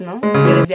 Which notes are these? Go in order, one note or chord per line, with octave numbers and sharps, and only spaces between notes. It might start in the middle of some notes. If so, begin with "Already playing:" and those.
G#3
C#3
E3